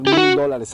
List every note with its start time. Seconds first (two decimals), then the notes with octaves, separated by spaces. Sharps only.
0.07 G4
0.12 E4
0.17 F#4